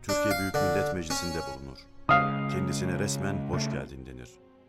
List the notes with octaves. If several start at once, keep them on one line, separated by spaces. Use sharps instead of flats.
D4
F5
D3
C#4
C#3 G#3 F5 D#6
C#3 A3